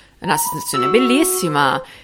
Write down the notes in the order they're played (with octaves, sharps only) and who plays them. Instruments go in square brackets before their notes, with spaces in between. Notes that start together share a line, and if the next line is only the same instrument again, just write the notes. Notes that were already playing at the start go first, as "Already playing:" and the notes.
[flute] A#5
B5
[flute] F#4 [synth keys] E6
[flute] C5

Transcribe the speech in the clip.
è una sensazione bellissima